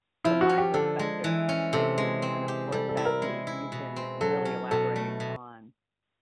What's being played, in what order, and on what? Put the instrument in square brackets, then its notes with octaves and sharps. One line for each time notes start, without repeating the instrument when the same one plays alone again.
[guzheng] F3 [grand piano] E4
[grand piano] F#4
[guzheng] C#4
[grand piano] G4
[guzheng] D3 [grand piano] A4
[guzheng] G#3
E3
C#4
[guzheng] C3 [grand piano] A4
[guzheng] G#3
C4
G4
[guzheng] G3 [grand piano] A4
[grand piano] A4
[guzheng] E4
[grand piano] A#4
[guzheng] G#3
E4
B2
C4
[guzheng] F#3 [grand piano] A4
[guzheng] C#4
[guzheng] B2 [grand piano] A4
[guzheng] A3
B2